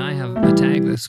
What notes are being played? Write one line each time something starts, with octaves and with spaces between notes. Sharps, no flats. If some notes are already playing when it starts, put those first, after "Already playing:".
Already playing: F#3
A3
E3 G3